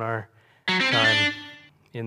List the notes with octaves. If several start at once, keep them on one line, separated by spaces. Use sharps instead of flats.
F#3
C4
C#4
D4